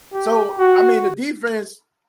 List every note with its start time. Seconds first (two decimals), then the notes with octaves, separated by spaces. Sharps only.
0.13 G4
0.59 F#4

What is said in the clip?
So I mean, the defense